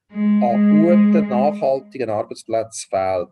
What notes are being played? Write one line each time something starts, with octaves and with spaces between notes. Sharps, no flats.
G#3
G#3
G#3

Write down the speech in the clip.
an guten, nachhaltigen Arbeitsplätzen fehlt.